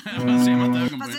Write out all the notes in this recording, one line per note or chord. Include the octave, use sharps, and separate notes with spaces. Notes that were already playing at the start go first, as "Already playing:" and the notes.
B2